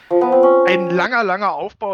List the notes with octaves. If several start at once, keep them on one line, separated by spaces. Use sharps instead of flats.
F3
B3
C4
C#4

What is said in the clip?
ein langer, langer Aufbau.